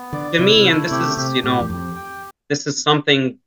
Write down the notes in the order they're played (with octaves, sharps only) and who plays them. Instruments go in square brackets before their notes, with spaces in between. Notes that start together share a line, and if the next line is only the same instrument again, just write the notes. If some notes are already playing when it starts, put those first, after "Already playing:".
Already playing: [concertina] B3
[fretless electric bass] D3 [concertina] D5
[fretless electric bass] C3 [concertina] E4
[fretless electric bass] C3
[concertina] A3
[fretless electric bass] D3
[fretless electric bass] C3 [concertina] G4
[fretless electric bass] C3 [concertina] G4
[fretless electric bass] A2 [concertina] G4
[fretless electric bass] E2
[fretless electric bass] F2 [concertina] G4
[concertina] G5